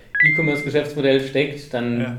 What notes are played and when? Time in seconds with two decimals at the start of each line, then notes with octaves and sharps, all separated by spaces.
0.15 G#6
0.20 B6
0.26 C7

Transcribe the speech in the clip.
E-Commerce-Geschäftsmodell steckt, dann ja.